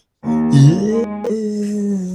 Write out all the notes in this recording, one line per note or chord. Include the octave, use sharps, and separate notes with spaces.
D#2
G#3